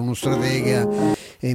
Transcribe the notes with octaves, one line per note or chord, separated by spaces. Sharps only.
D#2 F4
G#3
D#3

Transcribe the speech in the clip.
uno stratega e